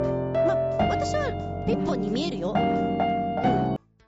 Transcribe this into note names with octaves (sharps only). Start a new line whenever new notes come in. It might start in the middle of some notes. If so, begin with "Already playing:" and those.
Already playing: F1 F2 C3 F3 D5
E5
F#1 F#2 D#3 F5
F#2 D3 G3
F#2 D#3 G3 A#3 C#4 F5
F5
F5
C2 C3 E3 A3 C#4 F#5